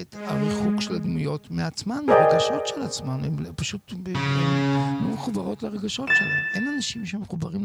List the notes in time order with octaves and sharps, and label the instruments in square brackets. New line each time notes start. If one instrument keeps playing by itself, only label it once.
[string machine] G#3
[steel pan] G#4 A#4 C5 D5 D#5 G5
[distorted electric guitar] C#3
[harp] A6 E7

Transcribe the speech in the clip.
את הריחוק של הדמויות מעצמן, מהרגשות של עצמן. הן פשוט, הן לא מחוברות לרגשות שלהן. אין אנשים שמחוברים